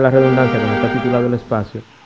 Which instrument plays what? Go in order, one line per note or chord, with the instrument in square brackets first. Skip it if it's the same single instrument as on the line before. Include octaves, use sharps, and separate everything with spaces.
[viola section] G#3 B3 G4 A#4 F5 G5